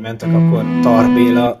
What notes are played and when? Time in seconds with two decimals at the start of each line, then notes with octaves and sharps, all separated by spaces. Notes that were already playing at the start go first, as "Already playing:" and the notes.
0.21 E3
0.58 B3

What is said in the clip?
mentek, akkor Tarbéla